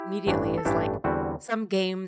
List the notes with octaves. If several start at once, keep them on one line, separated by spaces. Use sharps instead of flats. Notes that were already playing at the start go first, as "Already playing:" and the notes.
Already playing: E4 G4
A1 G2 E3 A3 D4
A4
A1 G2 E3 A3 D4 E4 G4
E2 D3 G3 C4 E4 F#4